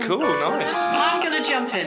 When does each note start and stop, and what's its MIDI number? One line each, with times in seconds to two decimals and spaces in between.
0.23 0.41 71
0.23 0.41 74
0.23 0.41 85
0.46 0.69 67
0.46 0.69 70
0.73 1.20 65
0.73 1.20 80
0.73 1.20 86
0.73 1.20 87
1.32 1.67 68
1.32 1.67 70